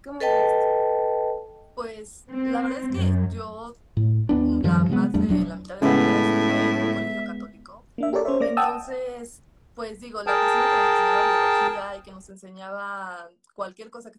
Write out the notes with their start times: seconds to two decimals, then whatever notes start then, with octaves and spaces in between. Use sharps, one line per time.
0.20 A4 B4 D#5 G5 A5
2.32 C4
2.96 F#2
3.97 A2
4.29 D#2 B3 D4
4.64 F#2 D#3 F3 G3
4.90 C3 F#3 G#3 B3
5.14 E2 G3 A3 D4
5.29 E1 F#3 D4
5.82 A2 C#3 G#3 B3 E5
7.98 A#3 D4 E5
8.13 G4 A4 A#4 C#5 D5
8.25 C#4 C5 C#5 E5
8.40 A#3 D5 A#6
8.57 F#5 G5 A5 D#6 E6
10.27 G#4 A#4 G5 A5